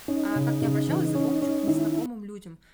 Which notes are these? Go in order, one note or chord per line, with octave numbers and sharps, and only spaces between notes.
C#4 D#4
C#3
C#3
E3
C#4
C#4
D#3 E4